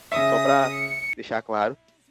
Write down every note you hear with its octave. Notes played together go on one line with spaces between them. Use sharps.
C#3 E5 D#6 A#6
C#7